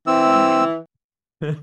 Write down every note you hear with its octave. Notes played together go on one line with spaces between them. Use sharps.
E3 C4 E6